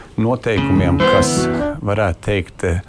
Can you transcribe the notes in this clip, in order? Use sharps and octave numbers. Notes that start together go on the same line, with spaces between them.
F#1 C#3 A3
G2 D#3
G2 E3 B3 C5
F#2 D3
F#2 F#4
D4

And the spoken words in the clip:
noteikumiem, kas varētu teikt,